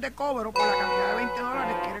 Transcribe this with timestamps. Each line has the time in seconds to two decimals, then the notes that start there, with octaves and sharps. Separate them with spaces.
0.56 F#3 B4 G#5 B5
1.53 B1 F3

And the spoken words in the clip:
de cobro por la cantidad de 20 dólares que era